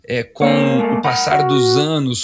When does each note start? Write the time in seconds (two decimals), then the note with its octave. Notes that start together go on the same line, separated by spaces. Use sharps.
0.42 A#3 C4 C#5
0.78 G#3 A3
1.04 A#4 F#5 B5
1.32 F#4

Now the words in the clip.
é, com o passar dos anos,